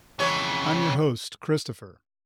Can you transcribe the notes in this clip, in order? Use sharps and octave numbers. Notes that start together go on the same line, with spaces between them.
F2 C#3 E3 G#3 C#5